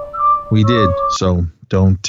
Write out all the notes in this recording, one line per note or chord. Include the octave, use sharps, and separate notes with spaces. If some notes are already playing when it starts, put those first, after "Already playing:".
Already playing: D5
E6
D6
C#5 E6
D6
C#6
D6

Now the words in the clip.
we did. So don't.